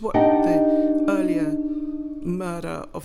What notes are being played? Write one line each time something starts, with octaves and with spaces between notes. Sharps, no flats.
D4 D#4 G4 D#5 F#5 G5